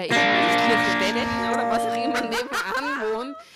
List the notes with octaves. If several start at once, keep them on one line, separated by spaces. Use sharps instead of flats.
A#3 D4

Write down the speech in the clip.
der Er eben in Kirchstetten oder was auch immer nebenan wohnt